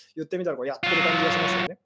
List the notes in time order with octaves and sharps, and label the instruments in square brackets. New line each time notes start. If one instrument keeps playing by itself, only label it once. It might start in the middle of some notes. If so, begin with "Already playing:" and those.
[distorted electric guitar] F#3 F4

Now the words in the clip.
言ってみたらこうやってる感じがしますよね。